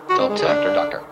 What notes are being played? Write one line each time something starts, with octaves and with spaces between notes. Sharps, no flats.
F#4
C4
G#3
G#4
D4